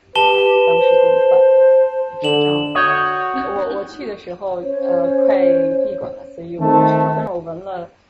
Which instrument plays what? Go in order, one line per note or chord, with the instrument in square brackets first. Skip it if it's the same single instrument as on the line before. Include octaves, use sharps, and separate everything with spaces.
[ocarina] G4 [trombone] B4 [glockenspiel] A5 E7 G7
[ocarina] C5
[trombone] D3 [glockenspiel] E7 F#7
[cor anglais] F#4 [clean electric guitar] C#5 [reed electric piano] D#6 G6
[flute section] C#4 C5 C#5
[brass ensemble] D#3 A3 C4 [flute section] A5